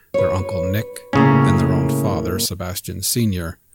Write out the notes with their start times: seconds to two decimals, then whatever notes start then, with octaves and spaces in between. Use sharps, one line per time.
0.14 B4 C#5
1.13 A2 C#3 A#3 C#4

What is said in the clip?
their uncle Nick, then their own father, Sebastian Sr.,